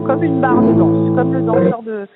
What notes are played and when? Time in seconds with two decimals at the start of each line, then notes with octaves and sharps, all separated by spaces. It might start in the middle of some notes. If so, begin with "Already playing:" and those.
Already playing: A2 E3
0.50 A2 E3
1.53 C5